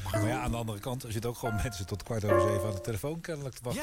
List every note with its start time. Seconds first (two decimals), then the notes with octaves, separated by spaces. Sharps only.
0.14 D#4 E5
1.46 F5
2.29 F4 C#5 D5